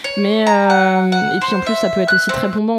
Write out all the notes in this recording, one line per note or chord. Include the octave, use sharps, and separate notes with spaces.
C#5
A#5
F#5
F#5
C5
E5
F#6
C4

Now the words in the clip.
Mais et puis en plus, ça peut être aussi très plombant.